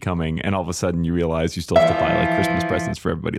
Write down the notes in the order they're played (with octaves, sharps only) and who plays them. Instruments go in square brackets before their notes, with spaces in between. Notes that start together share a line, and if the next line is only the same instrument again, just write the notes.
[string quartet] E3 F3 [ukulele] E5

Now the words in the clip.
coming, and all of a sudden you realize you still have to buy like Christmas presents for everybody.